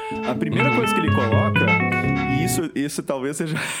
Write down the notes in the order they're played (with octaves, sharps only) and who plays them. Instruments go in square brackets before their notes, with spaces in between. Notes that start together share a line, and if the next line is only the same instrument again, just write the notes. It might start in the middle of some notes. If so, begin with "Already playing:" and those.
Already playing: [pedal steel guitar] A4
[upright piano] A3
A3
[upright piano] B3 [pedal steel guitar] A4
[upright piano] G#3 [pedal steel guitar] A4
[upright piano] G#2 [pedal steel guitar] C#5
[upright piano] G#2 [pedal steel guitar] C#5
[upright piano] F3 [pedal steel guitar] B4
[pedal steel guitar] A4
[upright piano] B3 [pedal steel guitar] F#4
[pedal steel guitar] F#4
[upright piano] C#2 [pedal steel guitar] F#4
[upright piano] B2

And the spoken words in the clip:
A primeira uhum. coisa que ele coloca, e isso, isso talvez seja,